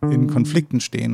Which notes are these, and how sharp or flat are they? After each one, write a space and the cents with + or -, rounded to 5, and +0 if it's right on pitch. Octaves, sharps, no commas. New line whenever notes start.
D3 +25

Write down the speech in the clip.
in Konflikten stehen.